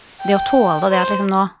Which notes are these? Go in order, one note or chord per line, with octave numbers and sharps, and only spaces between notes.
G5
C5